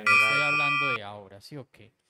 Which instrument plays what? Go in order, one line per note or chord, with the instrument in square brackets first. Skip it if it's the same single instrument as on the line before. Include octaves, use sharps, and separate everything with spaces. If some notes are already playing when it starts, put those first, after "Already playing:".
[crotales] D6 F6 B6 D7 D#7